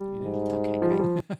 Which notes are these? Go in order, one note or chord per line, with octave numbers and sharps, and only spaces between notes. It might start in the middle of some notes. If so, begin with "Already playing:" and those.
Already playing: G3
G#2
F3
G3
F3